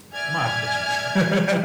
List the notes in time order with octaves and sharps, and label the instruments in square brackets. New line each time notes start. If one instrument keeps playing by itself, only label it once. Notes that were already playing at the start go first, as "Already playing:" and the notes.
[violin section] D5 E5 G#5 F6 G#6